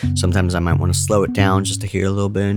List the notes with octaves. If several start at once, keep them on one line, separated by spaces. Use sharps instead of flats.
F#2 C#3 B3
F#2 C#3
B3
G#2 C#4